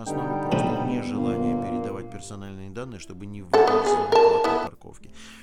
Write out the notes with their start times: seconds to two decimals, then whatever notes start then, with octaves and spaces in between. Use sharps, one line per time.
0.06 D3 G3 B3 D#4 G5
0.52 C#2 A2 F3
0.86 B3
1.13 G1 A#2 A#3
3.54 A4 F#5
3.67 B3
3.86 G#4
4.12 A#4 A5
4.44 B3 E4